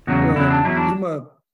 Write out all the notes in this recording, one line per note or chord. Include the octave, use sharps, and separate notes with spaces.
E2 C#3 F#3 F#4
E2 C#3 F#3 E4
D4
E2 C#3 F#3 E4
D4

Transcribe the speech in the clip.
а, има